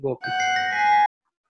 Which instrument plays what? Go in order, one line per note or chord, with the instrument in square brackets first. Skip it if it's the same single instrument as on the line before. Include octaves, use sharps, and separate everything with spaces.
[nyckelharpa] F#5 [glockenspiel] G6
[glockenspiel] C7
A#6
[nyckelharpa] G#5 [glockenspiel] B6
[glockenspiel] C7
B6